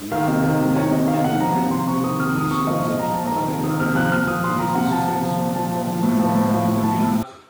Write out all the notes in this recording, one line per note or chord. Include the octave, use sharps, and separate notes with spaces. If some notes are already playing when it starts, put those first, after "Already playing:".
D#3 F5
C3 D#5
D#3
C3
D#3 C#5
C3 D#5
D#3 F5
C3 F#5
F3 A#5
C3
F3 C6
C3 C#6
D#3 D#6
C3 F6
D#3 D#6
C3 C#6
F3 D#5
A#2 D#5
F3 A#5
A#2 A5
D#3 A#5
C3
D#3 D#6
C3 F6
F3 F#6
A#2 F6
F3 D#6
A#2 C6
F3 A#5
C3 F#5
F3 A5
C3
F3
A#2
F3 A5
A#2
F3
A2
F3 A5
A2
F3
A2
F3 A5
A2